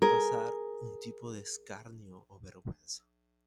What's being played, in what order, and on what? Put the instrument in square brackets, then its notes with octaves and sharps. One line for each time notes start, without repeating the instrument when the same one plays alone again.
[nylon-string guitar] G#4 A#4